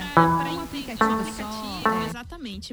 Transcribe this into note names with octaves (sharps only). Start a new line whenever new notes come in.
E3
A3
A3